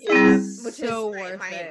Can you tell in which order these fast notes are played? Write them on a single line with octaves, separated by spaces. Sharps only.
G#4 E4 C4 G3